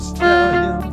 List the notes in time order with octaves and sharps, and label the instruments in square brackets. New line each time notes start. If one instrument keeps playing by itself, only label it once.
[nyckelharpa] F4